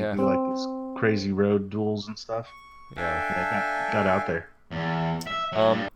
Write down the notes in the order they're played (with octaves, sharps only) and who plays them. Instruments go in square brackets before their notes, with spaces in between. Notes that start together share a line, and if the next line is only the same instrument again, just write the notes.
[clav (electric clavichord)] C4
[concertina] C#6
D4 A4 E5 F5 G5 G#5
[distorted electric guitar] E2
E5
F#3
G2 G3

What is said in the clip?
Yeah. do like these crazy road duels and stuff. Yeah. Yeah, it got got out there. Um.